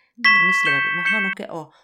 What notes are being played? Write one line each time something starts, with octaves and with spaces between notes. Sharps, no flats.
C#6 G#6 B6 E7 G7
G6 C#7 E7 G7
G6 C#7 E7 G7